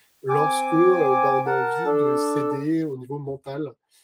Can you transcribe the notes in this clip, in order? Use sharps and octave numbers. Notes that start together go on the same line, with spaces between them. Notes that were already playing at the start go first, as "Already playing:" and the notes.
C4 G#5 D6
A#4 F#5 A5
D4 A4